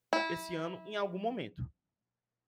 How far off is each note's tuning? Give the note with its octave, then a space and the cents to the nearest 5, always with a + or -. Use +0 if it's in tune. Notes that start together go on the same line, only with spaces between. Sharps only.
E4 -20